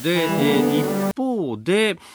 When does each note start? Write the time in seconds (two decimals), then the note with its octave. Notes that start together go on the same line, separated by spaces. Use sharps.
0.15 E3
0.29 G3
0.37 D3 A#3
0.54 B3
0.71 B3
0.83 F#3
0.88 G3